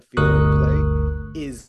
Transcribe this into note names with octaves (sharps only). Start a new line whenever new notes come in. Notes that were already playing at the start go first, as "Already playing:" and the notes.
G1 D2 A#4 C#6 D#6 F#6